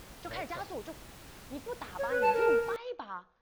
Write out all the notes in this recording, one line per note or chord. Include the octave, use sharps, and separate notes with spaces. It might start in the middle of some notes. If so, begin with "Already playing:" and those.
C#5
B4
A5
A#4